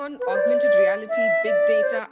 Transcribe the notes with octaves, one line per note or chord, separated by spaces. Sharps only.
B4
C5
D5
D5
E5
D5
C5